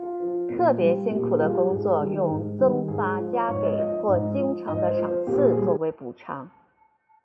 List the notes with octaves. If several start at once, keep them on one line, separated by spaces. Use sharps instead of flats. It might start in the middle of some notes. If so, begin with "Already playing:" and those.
Already playing: F4
F3
A#2
G3
A#2 G4
G#4
G3 F4
G4
G#2 G#4
D#3 G3
G#2
D#3 G3
G#2 G#4
F3
C#5
G#2 C#5
D#5
F3 D#5
D#5
G#2
F3
G#2 D#5
C5
F3
C5
A#2 G4
G#4
G3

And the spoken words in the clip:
特别辛苦的工作用增发加给或经常的赏赐作为补偿。